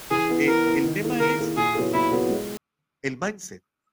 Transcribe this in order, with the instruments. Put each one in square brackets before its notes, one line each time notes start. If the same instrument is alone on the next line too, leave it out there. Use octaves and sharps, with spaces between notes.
[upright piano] E3 [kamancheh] G#4
[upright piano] B3 E4
[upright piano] E3 [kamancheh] A#4
[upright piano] B3 E4
D#3
A#3 E4 G#4
[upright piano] D#3 [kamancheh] A#4
[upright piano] A#3 E4 G#4
[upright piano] A#2 [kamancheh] G#4
[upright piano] F#3 B3 E4 G#4
[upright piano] A#2 [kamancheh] E4
[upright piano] F#3 B3 E4 G#4
G#3